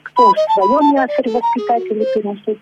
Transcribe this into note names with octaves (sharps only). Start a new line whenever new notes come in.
B5
D#5
A5
B5
A5
D#5
D5
A4
A#5
G#4
F#4
C5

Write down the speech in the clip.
Кто свое мясо воспитатели принесут,